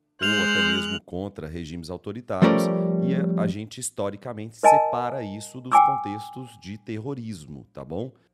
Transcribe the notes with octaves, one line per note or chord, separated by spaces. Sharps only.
G#3 C5 F6 F#6 F7 F#7
F3 G3 A3 C#4 A#4 D5
A#4 D#5 G#5 A5
G5 G#5 D6 E6